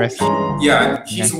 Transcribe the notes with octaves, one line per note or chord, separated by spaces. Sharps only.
G2 E3 G#3 C#4 A#5 C6
G1
E3 G#3 C#4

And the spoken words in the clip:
he, yeah, and he's yeah.